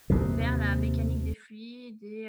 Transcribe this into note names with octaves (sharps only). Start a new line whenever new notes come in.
D#2 C3